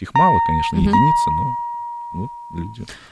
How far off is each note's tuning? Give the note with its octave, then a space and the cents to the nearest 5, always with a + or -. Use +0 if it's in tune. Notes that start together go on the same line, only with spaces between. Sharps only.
A#5 -15
A#5 +30